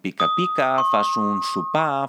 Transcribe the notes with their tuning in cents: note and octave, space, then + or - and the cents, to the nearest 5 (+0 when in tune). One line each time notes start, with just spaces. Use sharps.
D#6 +10
C#6 -45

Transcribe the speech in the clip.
pica-pica, fas un sopar,